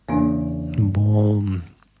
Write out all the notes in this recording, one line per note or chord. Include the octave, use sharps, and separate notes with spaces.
E2 C#3 A#3 D4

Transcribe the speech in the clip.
bol